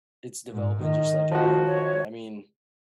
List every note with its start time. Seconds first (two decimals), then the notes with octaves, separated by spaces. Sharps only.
0.52 G#2
0.83 D#3 D#5
1.31 F3 F#4
1.66 C#5